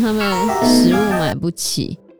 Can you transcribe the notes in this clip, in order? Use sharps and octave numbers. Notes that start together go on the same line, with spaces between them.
C#6 E6 F6 B6
A#4
F#4 G4 E5 A#5
B2 A3 D#4
E2 G#4 F5 D6 G#6
D#5 G5 A5